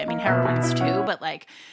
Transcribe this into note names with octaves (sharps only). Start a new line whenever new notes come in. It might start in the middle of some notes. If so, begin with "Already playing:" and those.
Already playing: D#5
A#3
B2 E5
B2
E4
C#4 F#5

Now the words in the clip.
I mean, heroines too, but like,